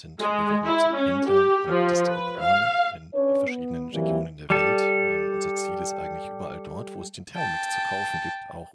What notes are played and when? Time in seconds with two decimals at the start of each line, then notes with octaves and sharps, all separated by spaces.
0.20 G#3
0.66 E4
0.97 C#4
1.29 G4
1.68 F3
2.11 B4
2.41 F5
3.14 C#4 D4 B4 C#5
3.47 B3
3.93 D#2 C3 E3 F#3 G3 A#3
4.50 G3 A4
7.35 G5 A5